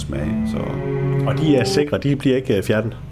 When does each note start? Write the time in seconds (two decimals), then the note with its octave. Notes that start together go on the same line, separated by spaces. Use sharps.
0.15 A2 E3
0.54 C#3 F#3
1.32 G3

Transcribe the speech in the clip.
smage. Så. Og de er sikre, de bliver ikke øh, fjernet?